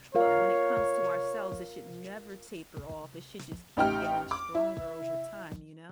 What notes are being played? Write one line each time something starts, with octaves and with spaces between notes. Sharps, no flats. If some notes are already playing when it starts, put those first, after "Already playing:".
F4 A#4 C#5 F5
A1 D#4 G4 G5 F6
D6
E4